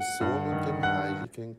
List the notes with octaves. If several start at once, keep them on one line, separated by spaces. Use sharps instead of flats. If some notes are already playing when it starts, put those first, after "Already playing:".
Already playing: F#5
G2
D#3
G2 F#5 F#6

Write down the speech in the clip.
Sohn und dem Heiligen